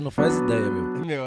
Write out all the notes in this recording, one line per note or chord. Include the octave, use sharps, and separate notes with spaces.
F#3 B3 D4 F#4 B4